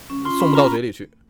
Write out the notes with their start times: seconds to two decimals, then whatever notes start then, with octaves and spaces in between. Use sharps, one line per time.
0.10 C#4
0.25 F4 C6
0.40 C#4 B5
0.55 F4 A#5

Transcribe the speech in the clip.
送不到嘴里去。